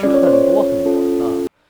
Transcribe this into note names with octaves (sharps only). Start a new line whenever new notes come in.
C#4 F4 A4 D5
C#5
C5
C#5
C#4 F4 A4